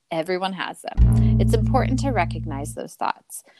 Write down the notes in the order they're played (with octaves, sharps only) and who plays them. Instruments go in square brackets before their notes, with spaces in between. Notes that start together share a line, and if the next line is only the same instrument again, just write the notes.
[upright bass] A#1 A3